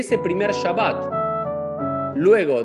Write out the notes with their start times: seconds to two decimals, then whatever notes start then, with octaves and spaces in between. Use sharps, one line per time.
0.09 G1 F#2 E3 B4
0.43 F#2 D3 F#3 B3 B4
0.76 F#2 D3 F#3 B3 C#5
1.10 E2 D3 A3 E5
1.44 E2 D3 A3 D5
1.78 F#1 F#2 C#3 G3 C#4 E5
2.13 C#3 G3 C#4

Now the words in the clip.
ese primer Shabbat, luego